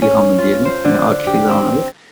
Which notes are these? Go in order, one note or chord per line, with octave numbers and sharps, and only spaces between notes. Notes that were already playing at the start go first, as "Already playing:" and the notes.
C#4
F4
C5
D3
G4
C4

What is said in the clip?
ilhamı diyelim, e, Akif'i de anarak